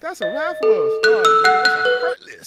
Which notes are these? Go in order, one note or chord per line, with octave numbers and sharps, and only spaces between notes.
D#5
A4
A4 F#6
E6
F#5 F#6
F#6
B4